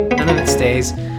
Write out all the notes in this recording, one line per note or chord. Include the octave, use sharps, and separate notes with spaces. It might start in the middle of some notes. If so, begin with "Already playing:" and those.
Already playing: G#3
B3
B5
F4 A#5
G#5
C#3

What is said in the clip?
None of it stays